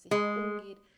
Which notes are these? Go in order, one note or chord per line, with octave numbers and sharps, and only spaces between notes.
G#3